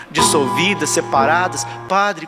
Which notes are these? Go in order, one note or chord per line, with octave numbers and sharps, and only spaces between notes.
A#2 G3 A#3 B5
A#2 A#3